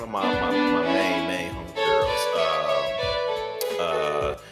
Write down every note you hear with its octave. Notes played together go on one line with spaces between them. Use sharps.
B3 D4
B3 D4
C#4 E4
A4 C#5
B4 D5
C#5 E5
C#5 E5
B4 D5
A4 C#5
G#4 B4
F#4 A4